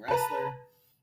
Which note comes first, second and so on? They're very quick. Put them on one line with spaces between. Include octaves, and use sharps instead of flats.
A5 B4 A#5